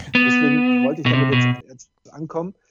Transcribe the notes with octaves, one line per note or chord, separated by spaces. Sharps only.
B3
B2
C3
B2